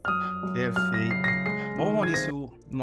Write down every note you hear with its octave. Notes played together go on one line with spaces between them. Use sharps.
F6
F#2 D#6
F#2
F#2 F6
A#6
C#3 C7
A#6
C7
G#3 C7
D#3
G#6
C4 A#6